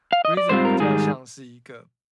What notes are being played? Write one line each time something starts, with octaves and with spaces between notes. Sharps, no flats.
F5
D#5
D5
G#2 G3 C4 F4 C5
A#4
G#2 D#3 G3 G#4